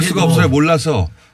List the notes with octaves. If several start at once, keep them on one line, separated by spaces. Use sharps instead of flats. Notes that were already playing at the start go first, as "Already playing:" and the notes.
E3